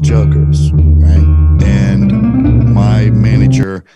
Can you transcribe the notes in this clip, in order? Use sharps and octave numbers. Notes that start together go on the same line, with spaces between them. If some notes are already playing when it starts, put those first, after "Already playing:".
Already playing: D#2 D3
D#3
D#2 D3
D#3
C2 A#2 F#3
G3
A3
A#3
C4
C2 A#2 D4
C4
A3
A#3
G3
F#3
D2 C3